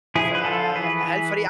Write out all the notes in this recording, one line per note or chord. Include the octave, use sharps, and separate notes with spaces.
F3 E4 G#4
B4
F3 F4 A4
E3 G#4 B4
E3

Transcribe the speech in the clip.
فهل فريق